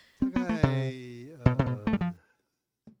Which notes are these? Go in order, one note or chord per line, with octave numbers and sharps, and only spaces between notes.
C4
B3
A3
C3
B2
C3
B2
A3
G3
F3